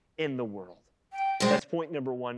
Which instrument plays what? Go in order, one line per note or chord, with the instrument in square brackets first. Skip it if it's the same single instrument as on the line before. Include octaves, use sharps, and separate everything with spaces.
[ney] G5
[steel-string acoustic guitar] G3 G#3 [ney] C5